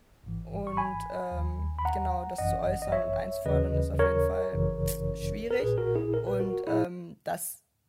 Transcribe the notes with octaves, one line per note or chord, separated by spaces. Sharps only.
G#1 G#2 E3
C#6
G#5 B5
D#2 D#3
B5
F#5 A#5
G#1 F#2 E3 D#5 F#5
D#5
C#5 E5
D#2 C#3 E3 B4 D#5
A#4 C#5
G#1 F#2 C#3 E3
A#4
A#1 A#2 G#4 B4
F#4 A#4
E4 G#4
A#4
B4
F#4 A#4
A#2 E4 G#4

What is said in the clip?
Und ähm, genau das zu äußern und einzufordern ist auf jeden Fall schwierig. Und ähm, das